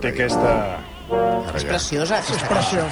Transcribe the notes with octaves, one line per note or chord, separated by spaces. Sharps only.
A#1 A#2 F#3 A#3 D4
A#2 F#3 A#3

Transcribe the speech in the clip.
té aquesta... Ara És ja. preciosa, aquesta preciosa.